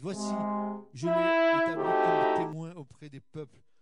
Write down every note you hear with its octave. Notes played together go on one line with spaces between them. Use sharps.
C3 G#3
E4
A3 C4 D#4 E4 F#4 G4